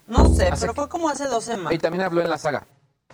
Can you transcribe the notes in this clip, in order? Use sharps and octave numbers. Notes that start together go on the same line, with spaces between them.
B1 E2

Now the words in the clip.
no sé, Hace- pero fue como hace dos Y semanas. también habló en la saga.